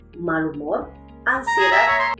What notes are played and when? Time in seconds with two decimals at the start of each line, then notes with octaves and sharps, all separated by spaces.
1.47 A#5
1.59 G#4
1.72 E5
1.88 C#5
1.99 C6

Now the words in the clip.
mal humor, ansiedad